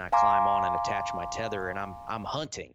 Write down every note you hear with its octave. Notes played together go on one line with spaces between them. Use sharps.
F5 G#5 A#5 C6 D6